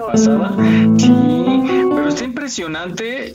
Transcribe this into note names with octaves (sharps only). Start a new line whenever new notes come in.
A3
G3
A2 E3 A3
B3
C4
F#4
D4